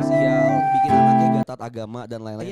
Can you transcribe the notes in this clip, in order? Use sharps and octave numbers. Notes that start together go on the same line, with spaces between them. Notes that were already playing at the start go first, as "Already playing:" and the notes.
Already playing: D3 C4 E4
E5
G5
C3 A3 E4 G4 G5